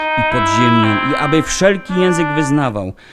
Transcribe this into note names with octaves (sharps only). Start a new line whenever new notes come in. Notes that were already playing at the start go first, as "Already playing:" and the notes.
Already playing: D#4
E4
C4
D4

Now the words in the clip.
i pod ziemią, i aby wszelki język wyznawał,